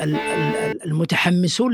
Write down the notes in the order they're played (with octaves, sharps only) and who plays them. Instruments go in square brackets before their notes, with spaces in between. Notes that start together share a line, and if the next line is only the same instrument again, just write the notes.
[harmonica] A3 D4
A3